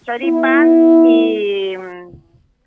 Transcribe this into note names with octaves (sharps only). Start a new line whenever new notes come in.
B3 E4